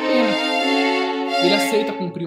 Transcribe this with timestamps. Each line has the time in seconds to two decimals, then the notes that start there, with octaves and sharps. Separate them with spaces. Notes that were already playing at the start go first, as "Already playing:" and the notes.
Already playing: C4 D#4 A4
0.23 F5
0.58 C#4 F#4 A4
1.29 C#4 A4 F5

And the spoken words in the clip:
pena. Ele aceita cumprir